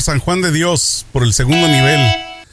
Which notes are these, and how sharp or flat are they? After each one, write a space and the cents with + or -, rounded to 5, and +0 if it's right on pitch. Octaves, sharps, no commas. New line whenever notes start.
E4 +0 F#5 +0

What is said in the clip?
San Juan de Dios, por el segundo nivel.